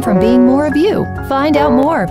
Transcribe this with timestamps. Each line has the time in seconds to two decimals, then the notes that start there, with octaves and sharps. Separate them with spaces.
0.06 F3
0.15 F#3
1.55 D3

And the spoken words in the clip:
from being more of you? Find out more